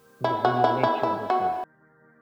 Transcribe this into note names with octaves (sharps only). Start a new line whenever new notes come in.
E4
F#4
E4
E4
E4
F#4